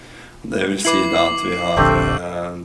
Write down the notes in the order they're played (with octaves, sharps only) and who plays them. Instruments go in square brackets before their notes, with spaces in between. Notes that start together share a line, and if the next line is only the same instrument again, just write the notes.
[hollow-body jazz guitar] E4 B4 [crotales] D6 C7 F#7
[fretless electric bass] D#1 A#1 D3 [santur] A3 C4 G4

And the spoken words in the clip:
Det vil si da at vi har eh,